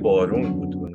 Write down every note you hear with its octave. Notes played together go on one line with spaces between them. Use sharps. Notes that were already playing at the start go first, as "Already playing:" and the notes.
Already playing: E2 D3 G3 D4 F#4
F#2 D3 F#3 B3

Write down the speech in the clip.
بارون بود اون.